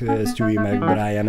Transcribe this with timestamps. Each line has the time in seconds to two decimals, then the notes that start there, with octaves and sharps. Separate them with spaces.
0.08 C#4
0.25 B3
0.41 A3
0.57 A3
0.72 B3
0.82 E3
0.88 F#3 C#4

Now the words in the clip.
eh, Stewie meg Brian